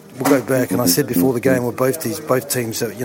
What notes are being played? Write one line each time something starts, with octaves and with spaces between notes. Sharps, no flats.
C#3
C3
F#2
F2
F2
F#2